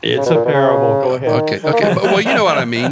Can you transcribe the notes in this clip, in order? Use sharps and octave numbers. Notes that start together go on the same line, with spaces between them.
C#3
B2
A#2
B2
C#3
D#3
D#3
A#3
G#3